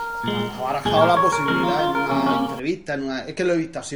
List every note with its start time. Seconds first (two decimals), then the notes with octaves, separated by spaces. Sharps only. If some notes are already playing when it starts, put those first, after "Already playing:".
Already playing: A#4
0.23 A#2 G#3
0.85 A#2 G#3 G#4
0.97 C#5
1.01 A#4
1.17 C#5
1.32 A#4
1.48 D#2 C#3 F3 G#3 A#4
1.63 F4
1.79 F4
1.95 A#4
2.10 F2 C#3 A#3 C#4
2.26 C#4
2.31 A#3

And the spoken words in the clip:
ha barajado la posibilidad en una entrevista, en una, es que lo he visto así